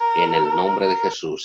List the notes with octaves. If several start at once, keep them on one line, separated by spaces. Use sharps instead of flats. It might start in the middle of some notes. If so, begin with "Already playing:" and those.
Already playing: A#4
A#4